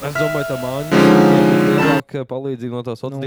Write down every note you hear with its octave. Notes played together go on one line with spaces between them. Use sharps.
E5 F6 B6
D3 F3 G#3 C#4 D#4 G4
D#3 C#4 A4 A5 B5 E7